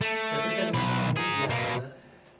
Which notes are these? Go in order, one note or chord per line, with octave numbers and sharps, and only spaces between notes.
A3
B1 B4
D#4 G#4
B2 A#3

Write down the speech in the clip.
se acercan de una forma muy diáfana